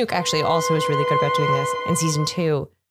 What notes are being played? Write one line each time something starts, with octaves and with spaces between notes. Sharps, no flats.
B4 C6